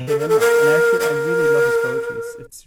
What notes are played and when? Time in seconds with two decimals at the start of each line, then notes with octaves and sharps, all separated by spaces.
0.08 A4
0.19 A#4
0.29 A4
0.39 A#4
1.00 A#4